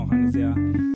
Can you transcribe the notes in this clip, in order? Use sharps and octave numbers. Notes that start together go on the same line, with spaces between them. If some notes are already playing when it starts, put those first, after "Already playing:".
Already playing: F#1 F#2 C#3
B3
C#4
D4
D4
C#4